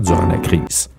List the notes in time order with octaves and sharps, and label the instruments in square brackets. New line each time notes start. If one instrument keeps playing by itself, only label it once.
[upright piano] D#2 D3 F#3 C4 A5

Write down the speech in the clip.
durant la crise.